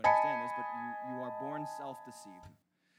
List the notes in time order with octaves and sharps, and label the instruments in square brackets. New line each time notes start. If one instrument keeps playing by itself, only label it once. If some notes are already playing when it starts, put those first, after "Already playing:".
[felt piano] D#5 G#5 A5 B5 C#7